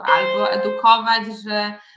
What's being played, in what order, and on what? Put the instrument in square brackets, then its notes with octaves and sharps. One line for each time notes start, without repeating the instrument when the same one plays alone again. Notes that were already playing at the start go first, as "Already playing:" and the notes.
[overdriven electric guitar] C5